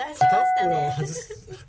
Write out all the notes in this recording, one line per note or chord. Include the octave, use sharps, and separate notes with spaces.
F#5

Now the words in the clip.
片っぽを外す。